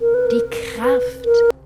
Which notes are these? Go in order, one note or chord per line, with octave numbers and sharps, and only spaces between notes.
A#4
B4
A#4
B4
A#4